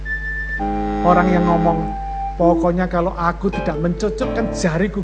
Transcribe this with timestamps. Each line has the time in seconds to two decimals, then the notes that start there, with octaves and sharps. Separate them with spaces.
0.05 A6
0.60 G#2 G5
2.42 E4
3.53 D2 G3 C5 G#5
3.74 A4
4.21 F2 A2 D3 C4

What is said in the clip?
orang yang ngomong, pokoknya kalau aku tidak mencocokkan jariku